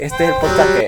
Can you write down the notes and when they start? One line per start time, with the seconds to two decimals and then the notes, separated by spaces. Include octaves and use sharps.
0.11 C5 G5
0.42 F#3 G3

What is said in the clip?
este es el podcast que